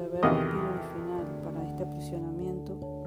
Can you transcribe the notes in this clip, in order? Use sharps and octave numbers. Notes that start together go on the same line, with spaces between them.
E2 C3 D#3 D#5 D#6